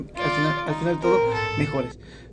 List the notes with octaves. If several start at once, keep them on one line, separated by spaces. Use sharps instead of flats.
F4 D5
D#4
C4 A#4
A4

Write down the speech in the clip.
al final, al final de todo mejores.